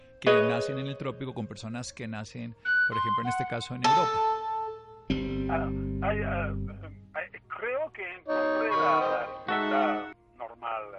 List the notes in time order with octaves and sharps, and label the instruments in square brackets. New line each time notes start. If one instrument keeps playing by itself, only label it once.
[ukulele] G#4 B4 C#5 D#5
[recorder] F#6
C6
F#5
[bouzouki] A4
[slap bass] G1 G3 C4
[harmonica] D#4 C#5
D#3 B5 C#6
C5 D#5 G5
[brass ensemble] G#3 D#4 F#5 [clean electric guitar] F#4 A4 E5